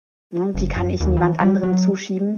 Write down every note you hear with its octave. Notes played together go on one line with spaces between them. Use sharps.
F#1
F#2
D#2
E3
G3
F#3